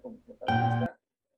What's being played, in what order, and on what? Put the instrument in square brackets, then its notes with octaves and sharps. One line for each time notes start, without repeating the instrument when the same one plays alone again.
[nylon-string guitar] A#2 F#5 [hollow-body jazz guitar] G5